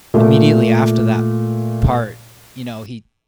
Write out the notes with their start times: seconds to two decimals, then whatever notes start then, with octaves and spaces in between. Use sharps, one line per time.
0.14 A#2 A3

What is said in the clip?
immediately after that part, you know, he